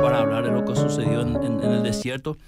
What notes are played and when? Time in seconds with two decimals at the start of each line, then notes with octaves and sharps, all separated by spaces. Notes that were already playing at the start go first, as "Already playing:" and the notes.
Already playing: D3 C#5
0.18 C#4
0.47 G#3
0.76 D3
1.05 D3
1.35 C#4
1.63 G#3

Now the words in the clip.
para hablar de lo que sucedió en, en- en el desierto.